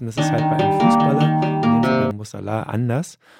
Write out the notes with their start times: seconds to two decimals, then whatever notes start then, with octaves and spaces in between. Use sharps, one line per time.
0.17 D#3 D4
0.38 D#3
0.59 G3
0.80 A#3
1.00 D#3
1.20 D#3
1.42 G3
1.63 A#3
1.83 C3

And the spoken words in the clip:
Und das ist halt bei einem Fußballer, in dem Fall beim Musala, anders.